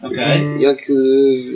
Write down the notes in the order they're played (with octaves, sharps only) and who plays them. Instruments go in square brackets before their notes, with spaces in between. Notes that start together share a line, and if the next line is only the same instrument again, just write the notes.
[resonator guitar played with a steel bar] D3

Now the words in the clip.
Okej. Jak y,